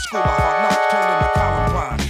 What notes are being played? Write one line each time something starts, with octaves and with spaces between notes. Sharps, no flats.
G#4 A4 D5 D#5 F#5 C#6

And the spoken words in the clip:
school of hard knocks turned into Columbine,